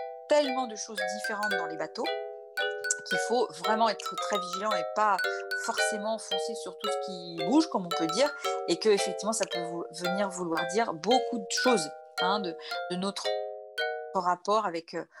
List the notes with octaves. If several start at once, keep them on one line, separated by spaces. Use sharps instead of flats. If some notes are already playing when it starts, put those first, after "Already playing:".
Already playing: B4 E5 G5
B4 E5 G5
C5 D#5 F#5 G#6
G6
F#6
G4 B4 D5 F#5 G6
G#4 B4 E5 G5
G#4 B4 D5 G5 F#6
F#6
A#4 C#5 F#5 F#6
G4 A#4 D#5 F#5 E6
E6
C5 F5 D#6
D#6
E6
C5 D#5 F#5 E6
F#6
G4 B4 D5 F5 F6
F#6
F6
A4 C5 D#5 G5 F#6
A#4 D#5 G5
G#4 C#5 F#5 E6
G4 C5 F5
A4 D5 F#5 E6
E6
F6
G4 A#4 C#5 F#5 E6
A4 C5 E5 G5
A#4 D5 F5
C5 E5 G5 F6
C5 E5 G5 G6
A#4 C#5 F5
F#6
B4 D#5 G5 F6
A#4 D#5 F#5 F6
C5 F5 F6
G#4 C5 D#5 F#5
A#4 D#5 F#5 F#6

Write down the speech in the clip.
tellement de choses différentes dans les bateaux qu'il faut vraiment être très vigilant et pas forcément foncer sur tout ce qui bouge, comme on peut dire, et que effectivement, ça peut venir vouloir dire beaucoup de choses hein, de, de, notre rapport avec euh,